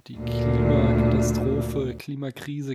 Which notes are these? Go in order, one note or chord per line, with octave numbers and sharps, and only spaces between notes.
D2 A#2